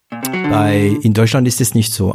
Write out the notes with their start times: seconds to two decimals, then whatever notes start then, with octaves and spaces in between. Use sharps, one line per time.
0.12 A#2
0.23 C3
0.33 F#3
0.44 D3